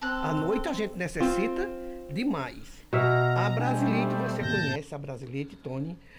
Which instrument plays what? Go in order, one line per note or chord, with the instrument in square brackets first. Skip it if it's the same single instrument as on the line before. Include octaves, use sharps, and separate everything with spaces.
[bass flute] C4 [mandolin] A4 F#6
[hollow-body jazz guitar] C4 F4
[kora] B2 E5 [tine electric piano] F#5 F6 [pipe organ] A#5
[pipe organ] G3 A3 C4 [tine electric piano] D4 G5 G#5
[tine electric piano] D#2 G#2 C3 [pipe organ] A5 G6 A#6